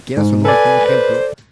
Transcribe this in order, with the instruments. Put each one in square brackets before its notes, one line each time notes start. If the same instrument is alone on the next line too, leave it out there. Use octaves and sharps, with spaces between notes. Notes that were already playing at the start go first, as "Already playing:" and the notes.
[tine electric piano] G#2
[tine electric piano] A4 D5 [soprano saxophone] B4 [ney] G#5
[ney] C5